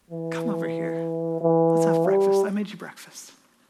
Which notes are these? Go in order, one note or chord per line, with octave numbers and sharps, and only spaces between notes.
E3
E3
G3